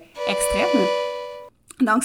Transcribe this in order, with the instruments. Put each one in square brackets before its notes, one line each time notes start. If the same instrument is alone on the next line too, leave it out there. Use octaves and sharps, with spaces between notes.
[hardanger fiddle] B4 D5